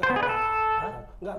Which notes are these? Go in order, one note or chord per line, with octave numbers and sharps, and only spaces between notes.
C5
B3
G#4
B4
A4